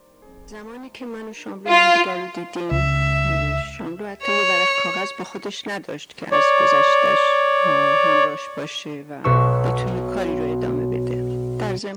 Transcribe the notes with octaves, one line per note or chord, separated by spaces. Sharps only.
F4
C#2 E5
C#5
C#5 D5
B1 B2 F#4 C#6 E6